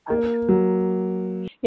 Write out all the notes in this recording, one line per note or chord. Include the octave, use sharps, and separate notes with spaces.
A#3
F#3